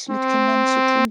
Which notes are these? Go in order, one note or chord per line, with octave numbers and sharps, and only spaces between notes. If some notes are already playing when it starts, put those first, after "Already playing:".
C4